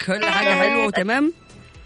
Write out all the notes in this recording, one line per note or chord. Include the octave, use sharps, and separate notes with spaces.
E4
G4
C#4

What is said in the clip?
كل حاجة حلوة وتمام؟